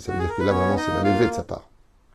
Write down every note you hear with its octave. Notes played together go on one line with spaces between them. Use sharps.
F#4
G#4
A#4
B4
B3 C#4 C#5
D#4 D#5
A#3
F4 F5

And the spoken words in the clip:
Ça veut dire que là, vraiment, c'est mal élevé de sa part.